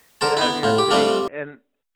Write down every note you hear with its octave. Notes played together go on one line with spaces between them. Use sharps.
D3 A#4 C5 A5
B3 E4
A2 F4
G4
G3 A3 C4 D4 F4